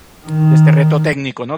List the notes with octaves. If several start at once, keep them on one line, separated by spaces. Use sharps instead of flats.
D#3